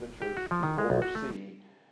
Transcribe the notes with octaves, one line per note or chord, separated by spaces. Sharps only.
G4
F#4
F3
D#3
G#3
B1
F#4
A3